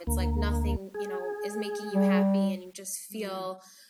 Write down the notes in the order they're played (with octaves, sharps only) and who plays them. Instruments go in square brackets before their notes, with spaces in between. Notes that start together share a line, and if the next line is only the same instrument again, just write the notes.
[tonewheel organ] D2 A#3
G#4
[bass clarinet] G3